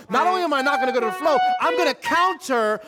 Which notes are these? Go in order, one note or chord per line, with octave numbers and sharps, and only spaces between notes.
A3
G5
F#4
F#5
B4
A#5